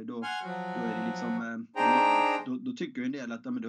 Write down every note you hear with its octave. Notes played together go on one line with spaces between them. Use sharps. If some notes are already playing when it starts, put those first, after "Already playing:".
F#5 G#5 C6 F6
F3 F#3 F#4
D4 D#4 G#4 C5 G5 A#5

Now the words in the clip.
Och då, då är det liksom, eh, då, då, då tycker en del att ja, men då